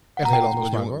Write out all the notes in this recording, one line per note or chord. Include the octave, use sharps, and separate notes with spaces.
F#5
A#5
G5